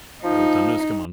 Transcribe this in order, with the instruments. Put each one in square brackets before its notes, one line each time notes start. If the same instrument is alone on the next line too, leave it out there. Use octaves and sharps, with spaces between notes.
[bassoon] F3 [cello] D#4